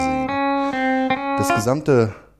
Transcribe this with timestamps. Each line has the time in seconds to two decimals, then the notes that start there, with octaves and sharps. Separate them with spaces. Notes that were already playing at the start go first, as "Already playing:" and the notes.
Already playing: C4
0.29 C#4
0.73 C4
1.10 C4
1.16 C#4
1.50 F4